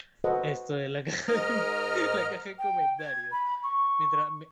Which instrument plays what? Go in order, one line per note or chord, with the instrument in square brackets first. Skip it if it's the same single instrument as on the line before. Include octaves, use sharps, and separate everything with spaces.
[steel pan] F#4 A4 B4 C5 D#5 F#5
[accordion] G#2 A#4 D#5 A#5 F6
[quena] G5
G#6
B5
C#6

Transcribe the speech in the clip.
Esto de la caja de, la caja de comentarios. Mientras,